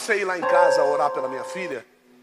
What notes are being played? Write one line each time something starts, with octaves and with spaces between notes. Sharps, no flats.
C5 C#5 A5 A#5